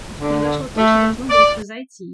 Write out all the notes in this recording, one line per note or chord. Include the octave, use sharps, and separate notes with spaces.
D3
A3
D5